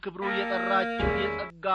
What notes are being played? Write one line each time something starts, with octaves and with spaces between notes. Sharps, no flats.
A#3 G4 A4 A#4
E2 D#3 G3 G#3 C#4 E4 G#4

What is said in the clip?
ክብሩ የጠራችሁ የጸጋ